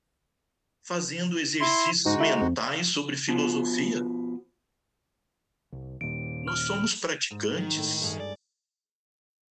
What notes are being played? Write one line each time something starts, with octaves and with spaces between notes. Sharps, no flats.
E4 C6
G#2 G#3 D#4 F#4
E4
F2
B2 F3
C2
D#2 A#2 D7
F6
G#2
D#3
A2
G2 G#4
D5